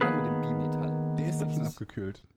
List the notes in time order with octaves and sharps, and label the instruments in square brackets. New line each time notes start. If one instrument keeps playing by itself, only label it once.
[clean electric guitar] D#3 A#3 B3 G#4 B4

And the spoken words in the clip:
dann mit dem Bimetall? Der ist doch schon abgekühlt.